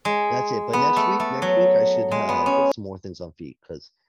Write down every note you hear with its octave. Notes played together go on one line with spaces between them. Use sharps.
G#3
B3
A3
A3
F#3
G#3
B3
C#4